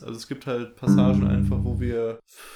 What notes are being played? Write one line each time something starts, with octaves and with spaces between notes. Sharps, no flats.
C#2 G2